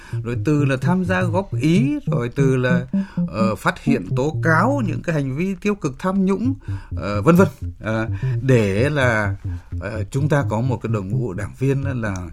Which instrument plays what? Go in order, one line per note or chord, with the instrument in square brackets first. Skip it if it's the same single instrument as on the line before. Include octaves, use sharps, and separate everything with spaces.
[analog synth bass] A#2
G#2
C3
C3
G2
A#2
G#2
A#2
C#3
D#3
D#3
F3
G3
F3
G3
A#3
C3
A#2
G#2
G2
F2
G2
G#2
F2
G2
C3
A#2
G2
G2
G2
G2
F2
F2
G2
G#2
G#2
G#2
A#2
C3
G#2
G2